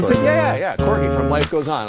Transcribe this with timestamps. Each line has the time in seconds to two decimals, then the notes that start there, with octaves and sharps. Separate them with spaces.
0.11 A2 A3 C5
0.79 D#2 C#3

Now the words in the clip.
He's like, yeah, yeah, yeah, Corky from Life Goes On.